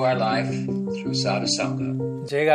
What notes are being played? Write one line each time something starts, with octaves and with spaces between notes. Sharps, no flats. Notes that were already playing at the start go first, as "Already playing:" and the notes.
Already playing: C3
G3
C3
G3
G3
A#4
C3
G3
D4
C3
C3
A#4